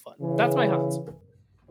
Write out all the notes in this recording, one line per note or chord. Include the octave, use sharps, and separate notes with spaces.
C#3 E3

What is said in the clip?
fun. That's my hots.